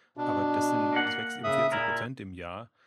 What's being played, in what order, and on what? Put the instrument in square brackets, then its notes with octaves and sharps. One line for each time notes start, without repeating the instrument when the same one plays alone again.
[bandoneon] B2 D4
[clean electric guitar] A#3 F#5
[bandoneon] C#3 E5 D#6
[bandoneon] A#2 [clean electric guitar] E4 A#4